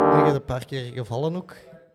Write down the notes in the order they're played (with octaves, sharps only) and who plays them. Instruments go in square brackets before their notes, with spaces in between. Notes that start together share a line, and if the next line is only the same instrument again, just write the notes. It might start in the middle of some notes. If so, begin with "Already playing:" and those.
Already playing: [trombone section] D#2 D3 G3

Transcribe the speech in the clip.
eh, Je een paar keer gevallen ook